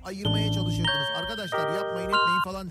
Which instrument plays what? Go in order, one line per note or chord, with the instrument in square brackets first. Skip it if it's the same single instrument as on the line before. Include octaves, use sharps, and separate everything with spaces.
[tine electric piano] A1 D4 [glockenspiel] G7
[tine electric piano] C#5 A#5 [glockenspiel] G6 G7
[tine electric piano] G4 A#4 D#5
[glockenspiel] C6 F6 F7